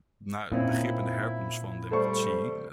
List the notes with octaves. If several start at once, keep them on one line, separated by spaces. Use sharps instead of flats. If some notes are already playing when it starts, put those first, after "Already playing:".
A#2 C4 C#4 D#4 E4
G3 A3 C5 C#6